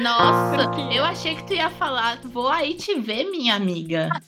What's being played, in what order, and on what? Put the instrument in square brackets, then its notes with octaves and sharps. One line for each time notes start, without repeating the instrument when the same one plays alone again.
[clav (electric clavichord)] A#2 F3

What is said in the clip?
Nossa, Turquia. eu achei que tu ia falar, vou aí te ver, minha amiga.